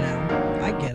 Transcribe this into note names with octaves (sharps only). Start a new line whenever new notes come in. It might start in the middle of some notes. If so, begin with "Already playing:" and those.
Already playing: F2 C3 F3 A#3 D#4
G#1 G2 D#3 F#3 A#3 F5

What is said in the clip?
know, I get